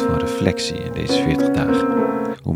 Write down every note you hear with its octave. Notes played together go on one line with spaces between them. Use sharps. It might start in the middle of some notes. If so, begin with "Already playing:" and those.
Already playing: A#3 C4
B3 C#4
B3 C#4
A#3 C4
A#3
A3 B3